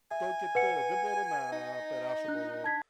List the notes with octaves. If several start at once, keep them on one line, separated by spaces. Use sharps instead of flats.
E5 G#5
B4 F#5 C#7
D#4
D4 F#6
A5 G#6 B6